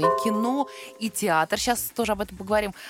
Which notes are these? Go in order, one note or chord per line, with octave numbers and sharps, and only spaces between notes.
G4 G#4 C5 E5 B5 C6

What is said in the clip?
и кино, и театр. Сейчас тоже об этом поговорим.